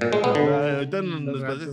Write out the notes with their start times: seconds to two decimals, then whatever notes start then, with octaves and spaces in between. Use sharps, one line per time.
0.01 A#2
0.13 G#3
0.24 B3
0.35 D3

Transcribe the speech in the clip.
ah, Ah, bueno. ahorita Al después rato.